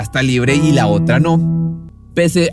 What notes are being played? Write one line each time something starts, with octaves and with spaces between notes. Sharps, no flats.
E2 E3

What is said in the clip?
está libre y la otra no. Pese